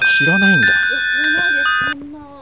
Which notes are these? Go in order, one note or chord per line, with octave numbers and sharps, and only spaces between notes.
G6 D#7
G6
G6
F#6 A6
F#6
F#6
G6 A6
G6
D#6